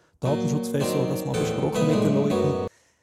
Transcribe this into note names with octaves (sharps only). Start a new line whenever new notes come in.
A#2 F#3
D#3 F#3 C4 D4
E2 A2 A4 F#5 G5
C2 A#2 B3 E4 B5 D#6
B1 A2 G#3 D4
F#2 F#3 B3 C#5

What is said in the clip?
Datenschutzfestival, das mal besprochen mit den Leuten,